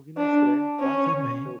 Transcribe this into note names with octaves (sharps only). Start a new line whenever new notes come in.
D4
C#4